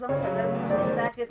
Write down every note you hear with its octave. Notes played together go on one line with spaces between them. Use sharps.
C#3 C#5
F#3
A3
E2
D#3 C5 D5
G#3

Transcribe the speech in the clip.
Vamos a leer algunos mensajes.